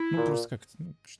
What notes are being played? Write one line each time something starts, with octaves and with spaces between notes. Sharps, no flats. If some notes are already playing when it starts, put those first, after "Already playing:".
Already playing: E4
A#2